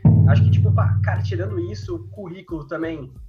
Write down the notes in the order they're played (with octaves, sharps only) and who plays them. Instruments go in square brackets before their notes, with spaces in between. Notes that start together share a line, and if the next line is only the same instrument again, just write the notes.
[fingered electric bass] G2 A#2 D#3 A3